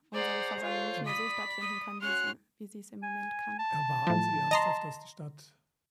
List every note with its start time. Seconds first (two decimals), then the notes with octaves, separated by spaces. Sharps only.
0.14 G#4 C5 D5 F#5 A#5
0.62 F4 A4 C#5
1.06 D5 B5 D#6 B6
1.61 D#6
2.02 C#4 F#4 C6 F6 F#6
3.03 G#5
3.59 A5
4.07 A2 F3
4.51 D#5 A#5 C6